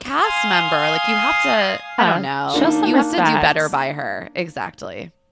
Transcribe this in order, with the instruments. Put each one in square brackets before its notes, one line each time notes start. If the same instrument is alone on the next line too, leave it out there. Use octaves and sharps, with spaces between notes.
[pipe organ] F5 G#5 C6 D#6
[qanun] A#3 D4 D#4